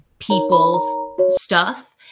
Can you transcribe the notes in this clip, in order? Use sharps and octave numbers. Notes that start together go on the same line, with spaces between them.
D#4 A#4 C#5 A#5
B5
A#5
F#4 C#5